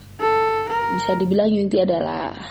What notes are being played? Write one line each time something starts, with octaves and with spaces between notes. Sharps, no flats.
A4
A#4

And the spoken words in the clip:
bisa dibilang Unity adalah